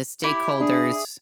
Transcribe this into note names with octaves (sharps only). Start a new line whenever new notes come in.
E4 G4
D4 G#4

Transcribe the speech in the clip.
stakeholders